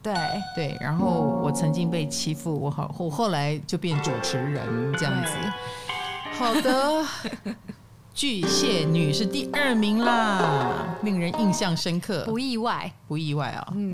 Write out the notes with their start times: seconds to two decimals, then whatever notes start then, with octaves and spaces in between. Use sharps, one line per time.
0.16 F#5
0.99 F3 A#3 C#4 F#4
3.91 G3 F#4 A4 B5 F6 C7
4.06 F3 C4 F#4 A4 A#4 C5
4.55 F3 A#3
4.67 G4 A4
4.94 F3 F#6
5.24 F#4 B4 G#5
5.89 G4 G#4 F#5 C6
6.25 D4 D#5
6.60 F4
8.43 F#3 C4 D4 G4
9.54 D4
10.02 C#4 F#4 E5
10.39 G#4 C5
10.61 F#3
11.34 D#4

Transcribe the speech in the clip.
对对，然后我曾经被欺负，我好我后来就变主持人这样子。好的，巨蟹女是第二名啦，令人印象深刻，不意外，不意外啊、哦嗯。